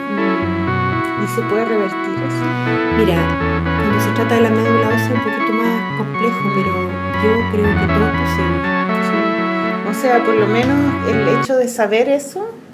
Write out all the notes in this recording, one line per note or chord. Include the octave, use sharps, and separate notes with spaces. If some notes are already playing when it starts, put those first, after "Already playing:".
Already playing: C#4
E4 A4
F#2
B2 F#4
E4
B2
E4
E4
E4
B2
B3
E4 A4
E2
C#4 B4
E2 A4
C#4 B4
A4
A2 B4
C#4
A2
C#4 C#5
A2 A5
C#4 B5
A5
E4 C#6
C#6
F#3 B5
C#3
F#3 C#6
C#3
F#2
C#4
F#2 B5
F#2
E2 A5
F#5
C#4 E5
F#5
E2 B5
C#4
F#3 A5
A3 E5
E4
F#3
A3
C#4
E4 E5
C#5
B2 A4
F#4
F#2 E4
C#4
C#3 F#4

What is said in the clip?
Mm, ¿Y se puede revertir eso? Mira, cuando se trata de la médula ósea es un poquito más complejo, Mm. pero yo creo que todo es posible. Sí. O sea, por lo menos el hecho de saber eso